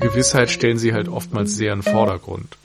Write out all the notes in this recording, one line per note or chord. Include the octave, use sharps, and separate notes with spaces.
C2 C#5
F3
F3
G#3
G#3 D#5